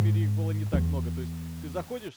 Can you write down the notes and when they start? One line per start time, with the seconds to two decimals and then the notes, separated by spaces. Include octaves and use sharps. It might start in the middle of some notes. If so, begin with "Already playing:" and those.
Already playing: G#2
0.73 E2